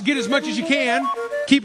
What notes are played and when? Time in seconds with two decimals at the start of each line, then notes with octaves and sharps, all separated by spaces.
0.15 A#4
0.30 D5
0.41 D#4
0.60 E4
0.73 D#5
0.86 F5
1.03 C#6
1.15 A#4
1.31 D5